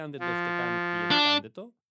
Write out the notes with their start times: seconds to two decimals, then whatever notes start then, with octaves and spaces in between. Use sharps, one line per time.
0.20 F3
1.11 D4